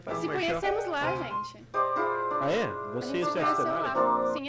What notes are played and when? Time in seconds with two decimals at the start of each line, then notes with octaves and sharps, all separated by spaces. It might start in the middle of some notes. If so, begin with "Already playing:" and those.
0.08 A1 G4 G#4 E5 D6
0.42 D#7
0.62 G#4 D5 D#5 F#5 G5
1.01 D2 C3 C5 G#5 F6 D#7
1.30 C6
1.74 G4 C5 D5 D#5
1.96 E4 F4 G#4 C5
2.31 D4
3.22 D4
3.40 G4 E5 F#5 A5
3.95 F3 A#3 C4 D4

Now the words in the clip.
faz Se um merchan. conhecemos lá, gente. Ah, é? A Você e gente o se conheceu cenário? lá. Sim,